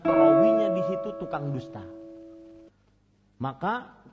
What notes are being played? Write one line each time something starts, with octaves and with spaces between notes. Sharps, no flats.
E4 C#5